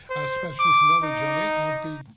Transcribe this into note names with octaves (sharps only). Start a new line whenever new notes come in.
C5
D6
D#4